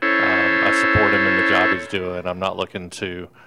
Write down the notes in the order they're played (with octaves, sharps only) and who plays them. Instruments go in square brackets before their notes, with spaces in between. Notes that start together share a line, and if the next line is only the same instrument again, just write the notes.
[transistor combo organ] C#4 E4 A4 C5 C#5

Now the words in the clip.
um, I support him in the job he's doing. I'm not looking to